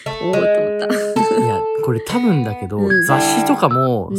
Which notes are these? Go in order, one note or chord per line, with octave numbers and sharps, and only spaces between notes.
A3
G#3
A4
B3
G#6
D3 G3 E4
E6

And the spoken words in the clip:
おーって思った。いや、これ多分だけど、うん。雑誌とかも、うん。